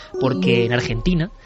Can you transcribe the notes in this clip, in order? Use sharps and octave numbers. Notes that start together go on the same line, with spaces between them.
F#4
C#4
F#3
A#4
F#4